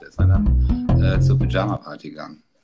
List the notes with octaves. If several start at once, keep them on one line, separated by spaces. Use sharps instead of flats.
F#2
G#3
B1
B3
E1
F1
B1